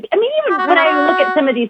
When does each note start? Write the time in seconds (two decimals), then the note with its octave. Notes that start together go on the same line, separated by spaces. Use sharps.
0.50 G4
0.58 F#4
0.67 D4
0.76 C#4
0.85 F#4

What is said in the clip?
be. I mean, even when I look at some of these